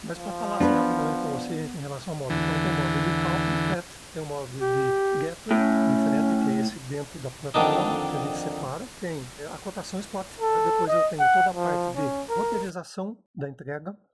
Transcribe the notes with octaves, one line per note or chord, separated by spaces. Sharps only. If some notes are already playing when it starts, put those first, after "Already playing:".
F3
B3 D4 B4
E2 D3 E3
G4
A2 C#4
F2 D3 D#3 D4 D#4
A4
D#5
F#5
F3
C#4
A#4